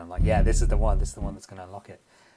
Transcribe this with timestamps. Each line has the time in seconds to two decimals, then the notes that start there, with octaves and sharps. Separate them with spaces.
0.18 E2 G2
0.36 D1 C2
1.21 D4